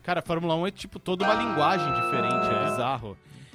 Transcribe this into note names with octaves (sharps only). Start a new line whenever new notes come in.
G2 A#3 E4 D#5 G5 E6
F3
F#3 G#3 E5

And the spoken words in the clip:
Cara, Fórmula 1 é tipo toda uma linguagem diferente, é, É. bizarro.